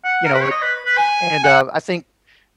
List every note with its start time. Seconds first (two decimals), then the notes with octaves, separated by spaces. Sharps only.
0.04 F#5
0.25 A#4
0.34 B4
0.42 C#5
0.51 D#5
0.62 B4
0.86 B4
0.97 G#5
1.44 F#5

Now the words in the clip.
you know, and uh, I think